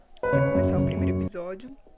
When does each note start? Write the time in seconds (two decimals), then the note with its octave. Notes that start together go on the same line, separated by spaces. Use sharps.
0.23 B4
0.32 C#3 C#5
0.55 F#2
0.75 C#3
0.97 F#2